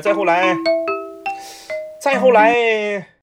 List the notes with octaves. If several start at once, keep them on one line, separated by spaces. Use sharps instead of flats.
E4
E4
E5
G4
G5
D#5
G3
D4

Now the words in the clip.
再后来，再后来，